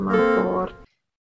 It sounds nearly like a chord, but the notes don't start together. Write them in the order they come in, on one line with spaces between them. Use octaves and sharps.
A#3 A4 C4